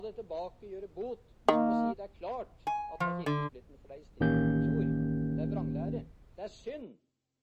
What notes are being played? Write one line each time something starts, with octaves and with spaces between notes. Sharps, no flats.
D#3 A#3
G#5
F3
D3
A1 D#3 A#3 C#4 G4 G6